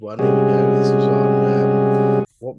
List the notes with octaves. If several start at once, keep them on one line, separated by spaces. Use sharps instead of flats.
C3 G3 G#3 C#4 F#4 G#4